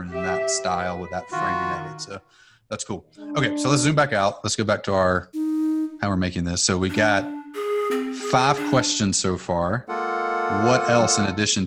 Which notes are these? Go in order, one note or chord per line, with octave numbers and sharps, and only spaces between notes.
G4 E5
B4
D#3 F4 F#4
G#3 D4
D#4
D4
G#4
C4
G#4
D4
G#3 A#3 F4 A4 F#5